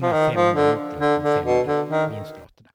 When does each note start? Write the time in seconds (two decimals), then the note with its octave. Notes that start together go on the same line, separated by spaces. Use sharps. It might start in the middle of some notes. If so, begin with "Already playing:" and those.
0.02 F3
0.12 D#3
0.35 F3
0.56 D3
1.00 D3
1.23 D3
1.45 B2
1.67 D3
1.89 D#3